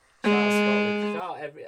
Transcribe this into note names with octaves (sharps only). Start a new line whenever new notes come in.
G#3